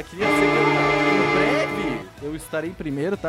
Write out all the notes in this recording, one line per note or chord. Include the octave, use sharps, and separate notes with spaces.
D3 D4 D#4 F4 G#4 A4